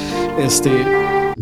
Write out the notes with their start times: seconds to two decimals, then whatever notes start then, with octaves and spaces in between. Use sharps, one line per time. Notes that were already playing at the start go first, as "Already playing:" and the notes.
Already playing: D3 G3
0.10 A#3 F4
0.38 D3
0.65 D3 G4
0.93 D2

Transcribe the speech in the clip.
Este,